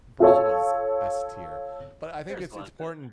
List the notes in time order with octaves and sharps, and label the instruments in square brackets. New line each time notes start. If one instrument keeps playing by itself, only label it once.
[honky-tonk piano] F4 A4 C#5